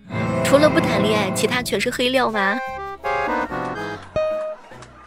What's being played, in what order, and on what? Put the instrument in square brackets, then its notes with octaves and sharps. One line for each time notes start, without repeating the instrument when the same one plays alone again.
[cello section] D#2 A2 C3 E3 F#3 C5
[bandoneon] C5 G5
G4
G4 G#4 C5 C#5 F5 G#5
A#3 B3 D4 D#4 B4 C5
C3 F3 B3 D4 F#4
G#2 E3 G#4 G6
[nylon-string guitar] D#5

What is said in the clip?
除了不谈恋爱，其他全是黑料吗？